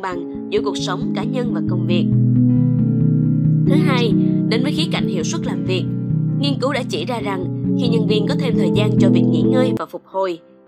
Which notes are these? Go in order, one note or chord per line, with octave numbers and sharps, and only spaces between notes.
C#4 G#4
A3
C#4 G#4
D#3
G#3 D#4
D#3
G#3 D#4
B2
G#3 B3
B2
G#3 B3
D#3
A3 C#4
D#3
A3 C#4
D#3
F#3 A3 D#4 F#4
D#3
F#3 A3 D#4 F#4
E3
A3 D#4 A4
E3
A3 D#4 A4
B2
F#3 C#4
B2
F#3 C#4
D#3
G#3 B3
D#3
G#3 B3
B2
F#3 C#4 G#4
B2
F#3 C#4 G#4
E3
G#3 D#4 A4
E3
G#3 D#4 A4
B2
G#3 B3 E4 A4
B2
G#3 B3 E4 A4